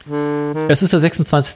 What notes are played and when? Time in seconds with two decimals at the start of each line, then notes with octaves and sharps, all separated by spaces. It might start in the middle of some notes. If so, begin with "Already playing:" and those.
0.09 D3
0.54 D#3